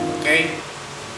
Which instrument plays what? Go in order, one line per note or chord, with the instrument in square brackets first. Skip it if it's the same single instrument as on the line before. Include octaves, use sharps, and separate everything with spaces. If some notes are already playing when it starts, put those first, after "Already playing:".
Already playing: [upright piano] G#1 F#2 D#3 F4 F5